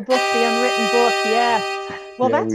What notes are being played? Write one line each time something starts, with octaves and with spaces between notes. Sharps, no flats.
G4 D#5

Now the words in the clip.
book, the unwritten book. Yes. Well, yeah, that's